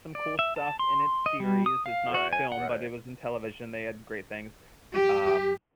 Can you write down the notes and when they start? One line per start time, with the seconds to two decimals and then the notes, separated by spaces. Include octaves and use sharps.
0.15 D5
0.39 E5
0.56 A5
0.79 C6
1.26 D#5
1.40 G3
1.66 D#6
1.86 F5
2.14 F#4
2.33 G#5
2.52 F#5
4.93 G4